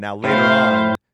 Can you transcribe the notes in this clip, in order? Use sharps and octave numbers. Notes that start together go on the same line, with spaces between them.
A2 C5 F5